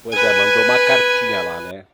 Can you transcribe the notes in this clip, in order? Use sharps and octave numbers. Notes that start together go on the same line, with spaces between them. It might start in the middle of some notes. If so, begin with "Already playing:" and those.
B4 G#5